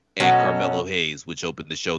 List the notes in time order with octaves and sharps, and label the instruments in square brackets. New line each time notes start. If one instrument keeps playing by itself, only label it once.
[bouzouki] B2 F#3 C#4 A4